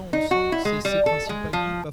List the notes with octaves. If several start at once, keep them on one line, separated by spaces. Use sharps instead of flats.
D#4
F#4
E4
G#3
G3
A4
G#3
F3